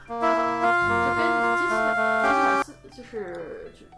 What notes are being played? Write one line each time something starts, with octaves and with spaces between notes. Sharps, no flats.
A#3
E4 E5
A#3
F4 F5
A#3
A#3
F4
A3
A3
C#4 G4 G5